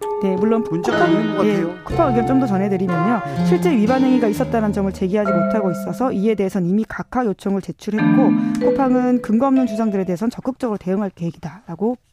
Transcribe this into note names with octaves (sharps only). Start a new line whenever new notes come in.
G#4 A5
E3 D#4 D#5 F#6
C3 F4 A4 F#5
C#3 F4 G4
F3 G#4
B3 D4 G#4 A#4
D#2
G3 C5 E5
D#3 F3 A3 B3 D4
B4
E5